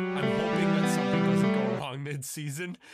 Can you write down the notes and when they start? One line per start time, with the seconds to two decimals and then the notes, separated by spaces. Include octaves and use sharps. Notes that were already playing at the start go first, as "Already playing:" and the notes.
Already playing: F#3 G3
0.23 A3
0.53 E3
0.83 B3
1.13 E3 G3
1.43 F#3 A3